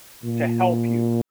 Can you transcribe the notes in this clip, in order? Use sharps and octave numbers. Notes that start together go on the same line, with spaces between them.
A#2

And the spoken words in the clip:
to help you,